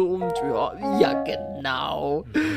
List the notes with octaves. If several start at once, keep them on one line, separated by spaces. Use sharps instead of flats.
A#4 F5
F#5
C#4 G#5
F#5
F5
D#5
C#5